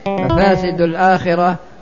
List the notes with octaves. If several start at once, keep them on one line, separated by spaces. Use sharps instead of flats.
G3
F#3
E4
F#3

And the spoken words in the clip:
مفاسد الآخرة